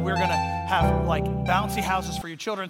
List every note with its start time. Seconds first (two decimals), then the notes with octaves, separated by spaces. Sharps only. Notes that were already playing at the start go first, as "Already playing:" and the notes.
Already playing: F2 E3 F5
0.16 A5
0.24 G5
0.32 A5
0.80 D2 C3 E3 G3 G5
1.46 G5
1.78 G5